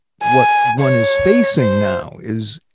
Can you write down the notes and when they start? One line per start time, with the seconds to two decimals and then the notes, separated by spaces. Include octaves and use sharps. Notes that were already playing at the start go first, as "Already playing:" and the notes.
0.24 G#5
0.81 C#5
1.59 C5